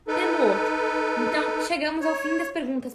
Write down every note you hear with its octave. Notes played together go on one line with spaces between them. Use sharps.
D#4 A4 B4
C#5